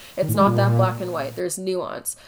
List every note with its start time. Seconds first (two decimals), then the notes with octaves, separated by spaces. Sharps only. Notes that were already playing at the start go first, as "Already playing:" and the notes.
0.22 D#3
0.28 A2
0.34 G#3
0.40 G3
0.46 A#2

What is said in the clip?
It's not that black and white. There's nuance.